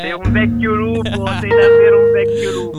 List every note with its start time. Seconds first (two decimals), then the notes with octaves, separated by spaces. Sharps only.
0.25 D#2 G#2
1.51 A#4